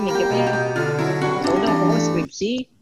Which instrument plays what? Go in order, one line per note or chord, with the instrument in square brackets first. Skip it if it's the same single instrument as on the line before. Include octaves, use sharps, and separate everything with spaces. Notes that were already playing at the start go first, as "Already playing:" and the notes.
Already playing: [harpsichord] G3
A#3
[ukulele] G4
[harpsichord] B2
[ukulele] G4
[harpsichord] B2
[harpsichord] D3 [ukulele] F4
[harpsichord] F#3 [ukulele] E4
[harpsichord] G2 [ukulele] F#4
[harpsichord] G2 [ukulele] D4
[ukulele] D#4
[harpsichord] E3 [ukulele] D4
[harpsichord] A3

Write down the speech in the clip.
mikirnya ya udah pokoknya skripsi